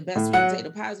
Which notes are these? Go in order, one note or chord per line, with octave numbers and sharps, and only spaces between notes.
A2
F#3 F#5